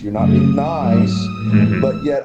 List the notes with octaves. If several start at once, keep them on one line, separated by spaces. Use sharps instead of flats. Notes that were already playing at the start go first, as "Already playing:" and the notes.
F#2 C#3 F#3 A3 D#6
G#2 F#3 A3 E6
D#6
A2 E3 G#3 E6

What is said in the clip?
You're not being nice, mm-hmm. but yet